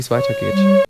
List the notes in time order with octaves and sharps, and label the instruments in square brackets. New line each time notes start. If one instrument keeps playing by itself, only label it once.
[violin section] C#5
[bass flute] G3